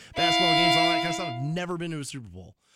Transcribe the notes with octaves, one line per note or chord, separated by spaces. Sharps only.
E4 F5